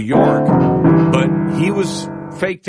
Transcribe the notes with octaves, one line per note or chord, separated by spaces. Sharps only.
D3 A3 C4 E4
F#1 E2 B2
G1 G2 E3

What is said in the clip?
York, but he was faked